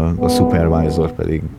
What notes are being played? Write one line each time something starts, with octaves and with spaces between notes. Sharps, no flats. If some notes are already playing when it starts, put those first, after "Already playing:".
F#2 D#3 G#3 B3
B3